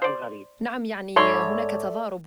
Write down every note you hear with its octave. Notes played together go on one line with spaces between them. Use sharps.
C5 D5
G#2 A4 C#5 D5 E5 B5 C6